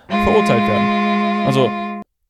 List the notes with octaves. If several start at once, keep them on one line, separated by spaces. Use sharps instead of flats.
G#3 F4